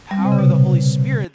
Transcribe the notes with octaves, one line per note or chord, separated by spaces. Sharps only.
G3
C4
C3
C#3
B2